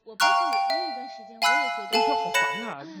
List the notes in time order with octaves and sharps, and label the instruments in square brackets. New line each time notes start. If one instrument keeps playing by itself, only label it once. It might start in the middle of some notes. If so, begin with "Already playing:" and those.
[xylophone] F5 G5 A#5 C#6 F6 F#6
G5
E5
F5 G#5 B5 E6 F#6 C7
A4 F5 G#5 A5
C#5 B5 F#6 A#6 C#7 E7